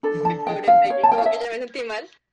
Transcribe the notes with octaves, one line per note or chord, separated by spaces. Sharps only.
D4 A4
A5
G5
F5
C#5
A5
G5
F5
E5